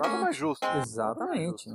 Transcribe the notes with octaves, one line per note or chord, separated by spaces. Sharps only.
A#3 C#4
G#3 C4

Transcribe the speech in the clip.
nada mais justo. Nada mais Exatamente, justo.